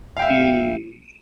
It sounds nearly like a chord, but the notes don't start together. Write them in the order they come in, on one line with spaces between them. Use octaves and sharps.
F5 G5 E5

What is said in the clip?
y,